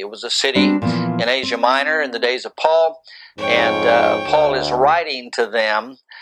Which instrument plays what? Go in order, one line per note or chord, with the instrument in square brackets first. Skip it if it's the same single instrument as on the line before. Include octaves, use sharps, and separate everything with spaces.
[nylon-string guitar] G3 G#3 B3 C4 D4 F#4
A#2 E3 F3 B3
C4
[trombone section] F2 G#2 [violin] C#5 G5
[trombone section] D2